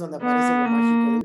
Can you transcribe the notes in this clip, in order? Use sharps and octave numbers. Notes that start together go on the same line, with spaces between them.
B3
A#3